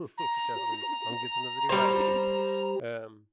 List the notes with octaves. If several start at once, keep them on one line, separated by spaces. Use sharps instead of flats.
A#5
G3 C5